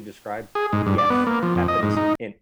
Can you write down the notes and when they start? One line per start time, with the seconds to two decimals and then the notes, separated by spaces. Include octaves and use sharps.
0.55 G#4
0.73 G#2
0.86 G2
0.98 D5
1.10 B3
1.27 A#3
1.43 F3
1.55 F2
1.68 D#5
1.83 G#2
1.97 D#4